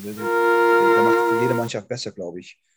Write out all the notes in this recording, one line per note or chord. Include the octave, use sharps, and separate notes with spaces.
F4 A#4